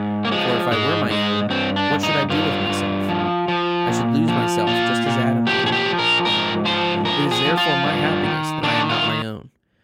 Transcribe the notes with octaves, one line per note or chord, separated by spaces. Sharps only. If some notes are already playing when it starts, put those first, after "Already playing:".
Already playing: G#2
A#3
F3 G#3
G#2 G#3
G#2 G#3
G2 C4
D4
G2
D#4
G2 F4
G2
F3
F3
A#2
F3
A#2 F4
A#2
F3 G4
G#4
G4
F3
A#4
G#2 A#4
F3 C5
F3 A#4
G#4
F3
F4
G2
D#3
D#3 D4
F4
D#3